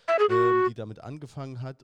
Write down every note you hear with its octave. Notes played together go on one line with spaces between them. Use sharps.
E5
G#4
F#4